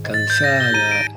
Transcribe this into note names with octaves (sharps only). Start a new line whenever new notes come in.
A6
G6
A#6
G7
D#7
D7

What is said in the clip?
cansada,